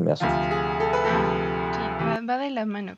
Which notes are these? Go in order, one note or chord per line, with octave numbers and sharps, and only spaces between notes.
D2 C3 F3 F4
G#4
A4
B4
A4
D2 C3 F3
C3 E3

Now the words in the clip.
me asuste. Sí, va, va de la mano.